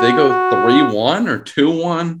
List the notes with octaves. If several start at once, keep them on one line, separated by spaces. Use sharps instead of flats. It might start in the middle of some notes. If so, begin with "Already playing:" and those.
Already playing: F#4
F#4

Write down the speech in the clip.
they go 3-1 or 2-1?